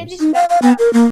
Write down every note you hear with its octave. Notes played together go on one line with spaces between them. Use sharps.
D#4
F5
F5
B3
A#4
A#3